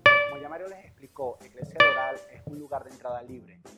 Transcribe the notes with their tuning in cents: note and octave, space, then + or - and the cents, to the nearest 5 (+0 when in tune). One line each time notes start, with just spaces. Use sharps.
D5 -25
D5 -15